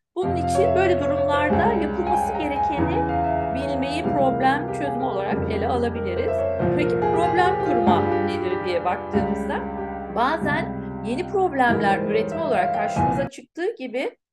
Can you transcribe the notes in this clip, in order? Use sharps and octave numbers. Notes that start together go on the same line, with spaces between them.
F2 C3 F3 F5
F5
C#5
E5
C#5
C#5
C#5
C5
C#2 C#3 G3 G#4
G#5
G5
A#5
G#5
E2 C#3 E3 A#5
G#5
F5
E5
E5
C#5
C#2 C3 E3 G3 F5
A#4
G4
G#4
G4
G#4
A#4
F2 C#3 G3 A#4
G4
G4
A#4
C5
E5
C#5
C2 A#2 F3 C5
A#4
G#4
G4
G#4
G#4
G4
G4
F4
G2 G3 G#4
G4
F4
G4
G4
C#2 C#3 G3
G4
C#2 C3 G3
G#2 E3 G3 A#4
C5
C#5
E5
F5
G5
C2 A#2 F3 G#5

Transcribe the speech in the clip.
Bunun için böyle durumlarda yapılması gerekeni bilmeyi problem çözme olarak ele alabiliriz. Peki problem kurma nedir diye baktığımızda bazen yeni problemler üretme olarak karşımıza çıktığı gibi